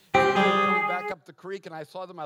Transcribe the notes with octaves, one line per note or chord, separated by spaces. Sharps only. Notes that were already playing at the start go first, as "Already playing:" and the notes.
C4 G4
G3 G#4